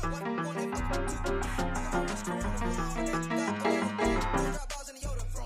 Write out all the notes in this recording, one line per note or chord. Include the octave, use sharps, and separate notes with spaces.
E3
G3 A#3
E3
G3 A#3
E2
C3 G3 C#4 F4
E2
C3 G3 C#4 F4
E2
C#3 F3 C4 F4
E2
C#3 F3 C4 F4
G#2
F3 A#3
G#2
F3 A#3
E3
A#3 E4
E3
A#3 E4
G#2
G3 A#3 E4 G#4
G#2
G3 A#3 E4 G#4
F2
C#3 E3 G3 C4